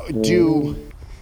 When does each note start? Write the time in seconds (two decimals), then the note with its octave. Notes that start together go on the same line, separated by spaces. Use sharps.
0.15 A2
0.43 D3